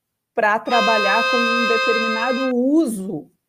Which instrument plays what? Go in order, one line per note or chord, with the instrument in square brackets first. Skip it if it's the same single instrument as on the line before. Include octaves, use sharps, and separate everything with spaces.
[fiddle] C5 D#6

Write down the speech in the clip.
para trabalhar com um determinado uso,